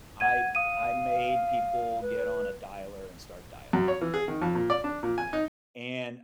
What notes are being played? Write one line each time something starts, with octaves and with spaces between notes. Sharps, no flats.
F#5 G#6 D#7
F5 D#6 D#7
B4
F#2
C#5
E3
G#4
D#3
F2
A#2
D5
D4
A#2
G#5
D#4